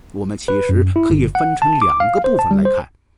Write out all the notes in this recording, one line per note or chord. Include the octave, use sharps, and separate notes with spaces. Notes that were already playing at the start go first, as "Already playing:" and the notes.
B4
F#2
E4
G1
F#5
A5
D6
F5
C5
A5
G3
C5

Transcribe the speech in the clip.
我们其实可以分成两个部分来看。